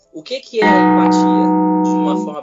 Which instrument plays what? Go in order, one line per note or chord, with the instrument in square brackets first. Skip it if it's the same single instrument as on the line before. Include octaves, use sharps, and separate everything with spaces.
[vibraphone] F#3 G#3 D#4 F#4 B4 A#5